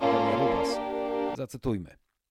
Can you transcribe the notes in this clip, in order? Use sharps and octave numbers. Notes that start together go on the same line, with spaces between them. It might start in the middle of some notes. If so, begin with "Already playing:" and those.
Already playing: A#3 C#4 F4 A4 D5
A#3 D4 G4 A#4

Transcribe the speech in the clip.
Adam Jarubas. Zacytujmy.